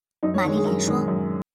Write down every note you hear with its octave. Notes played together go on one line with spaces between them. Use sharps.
F#2 D#4
C#5
D#3 G#3 C#5
G#4
F#2 A#4
D#3 G#3
F#2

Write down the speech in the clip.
玛丽莲说